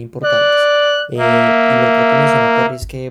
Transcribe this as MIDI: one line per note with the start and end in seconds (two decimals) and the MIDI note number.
0.24 1.08 74
0.24 1.02 90
1.18 2.66 58
1.18 2.80 76